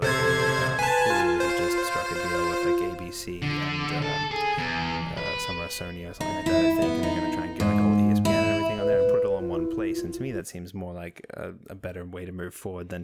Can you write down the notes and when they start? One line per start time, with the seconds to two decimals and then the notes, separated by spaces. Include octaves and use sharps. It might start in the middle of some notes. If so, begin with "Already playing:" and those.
0.02 C3 A4 C5 G#6
0.79 B4 G#5 A5
1.10 F4
1.40 C5
3.42 D3
4.02 A4
4.31 G#4
4.58 E2
5.17 B4
6.21 D#4
6.46 E4
6.82 B3
7.03 D#4
7.60 G#2
8.25 E4
8.79 B4
9.39 F4
9.54 E4
9.93 F4